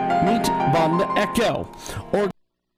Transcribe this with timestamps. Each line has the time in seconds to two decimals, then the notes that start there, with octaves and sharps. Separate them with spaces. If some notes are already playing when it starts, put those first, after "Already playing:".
Already playing: C3 F3 G#3 G5
0.10 F5
0.27 F5
0.44 A#5
0.60 G5
0.77 A#5
0.93 C6
1.10 C6
1.93 E3 A#3 E4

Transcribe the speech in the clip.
Meet Vonda Echo. Or